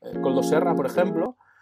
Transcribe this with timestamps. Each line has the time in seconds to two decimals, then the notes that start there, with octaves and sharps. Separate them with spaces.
0.13 F3 A#3 C#4 F4 G#4
0.95 G3 A#3 E4 G#4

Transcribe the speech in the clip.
Eh, Coldo Serra, por ejemplo,